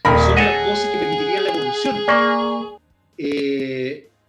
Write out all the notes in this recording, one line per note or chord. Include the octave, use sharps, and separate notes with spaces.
D#1 F2 A#4 B5 A#6
G#4 A4 C#5 D#5 F#5
A#3 D5 C#6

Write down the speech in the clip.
son las voces que permitirían la evolución. Eh,